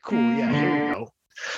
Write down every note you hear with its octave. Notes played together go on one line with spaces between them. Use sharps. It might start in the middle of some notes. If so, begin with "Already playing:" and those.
A#3
D3